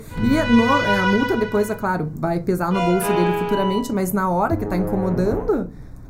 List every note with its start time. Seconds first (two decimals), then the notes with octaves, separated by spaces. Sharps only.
0.15 G#2 B2 B4
2.71 B4 F5
3.01 G#3 E4
3.48 B5
4.44 G#2
5.13 B1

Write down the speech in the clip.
E no- é, a multa depois, é claro, vai pesar no bolso dele futuramente, mas na hora que tá incomodando,